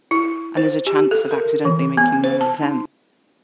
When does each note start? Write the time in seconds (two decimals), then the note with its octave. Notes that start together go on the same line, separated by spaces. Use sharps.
0.11 E4
0.57 C5
0.87 G4
1.11 A4
1.31 A#4
1.65 E3
1.97 B3
2.24 C5
2.41 A5
2.62 D#4